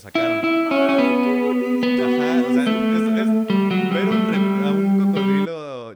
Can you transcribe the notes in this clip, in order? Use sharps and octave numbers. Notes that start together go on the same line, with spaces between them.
E4
E4
C#4
C#4
B3
B3
A3
G3
F#3
G3
A3
G3
G3